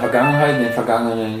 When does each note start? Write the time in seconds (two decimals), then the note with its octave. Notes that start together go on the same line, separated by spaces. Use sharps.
0.02 C#5
0.12 D5
0.22 A5
0.33 D5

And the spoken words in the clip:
Vergangenheit, in den vergangenen